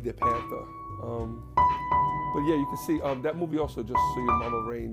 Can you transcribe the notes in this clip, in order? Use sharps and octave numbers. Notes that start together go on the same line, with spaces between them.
C#6
B5
B5
B5
D6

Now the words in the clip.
did Panther. Um, but yeah, you can see um, that movie also. Just so your Mama Rain,